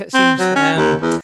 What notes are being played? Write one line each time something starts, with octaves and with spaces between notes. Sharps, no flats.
C4
F#3
C#4
D#2
E2